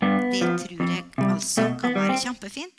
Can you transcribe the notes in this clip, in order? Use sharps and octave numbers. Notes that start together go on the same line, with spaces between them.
G2 B3
F3
F2
C3 G3
B2 A3
B3
G3
C4